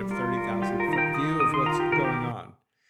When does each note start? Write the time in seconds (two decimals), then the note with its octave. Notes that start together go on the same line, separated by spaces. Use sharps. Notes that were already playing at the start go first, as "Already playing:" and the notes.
Already playing: G3
0.11 F4 A#4
0.37 G3 A#4
0.62 F4 G4
0.80 A#4
0.88 D#3 A#5
0.98 G5
1.14 D#4 D#6
1.40 D#3 D#6
1.54 C6
1.66 F4 A#5
1.80 G4
1.92 D#3 A#4
2.05 G4